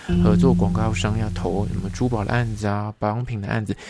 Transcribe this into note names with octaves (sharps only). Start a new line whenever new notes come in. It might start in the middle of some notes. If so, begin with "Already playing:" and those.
D1 F#2 F3